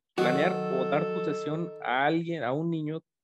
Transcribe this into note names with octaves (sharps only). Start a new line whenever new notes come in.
D#3 F#3 F#4 A4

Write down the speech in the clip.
planear o dar tu sesión a alguien, a un niño